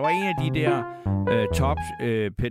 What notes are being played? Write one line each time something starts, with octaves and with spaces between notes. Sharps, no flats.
A5
G#5
C3
F4
G2
B4
E2
G#5